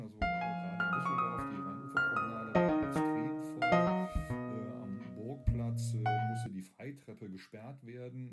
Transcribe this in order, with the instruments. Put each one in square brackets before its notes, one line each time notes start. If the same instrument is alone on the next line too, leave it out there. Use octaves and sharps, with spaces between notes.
[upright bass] F3 [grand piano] F5
[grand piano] G#5
F6
D#6
C#6
D#6
[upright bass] C#3
[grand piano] F6
D#6
[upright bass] F3 [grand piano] D#5
[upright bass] D#3
C#3
D#3
[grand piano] F5
[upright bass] F3 [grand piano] D#5
[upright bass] F#3
D#3
B2
A#2
[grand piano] F#5